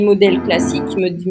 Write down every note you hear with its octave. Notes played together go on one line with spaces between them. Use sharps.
F2
B2
A2
F2
D3